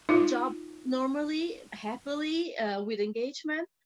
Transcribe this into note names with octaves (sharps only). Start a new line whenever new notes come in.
D#4 F4